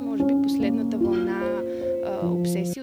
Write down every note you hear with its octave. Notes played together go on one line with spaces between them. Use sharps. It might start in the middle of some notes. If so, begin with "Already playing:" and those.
Already playing: C#4
C#4
A#3
F4
C5
C5
F3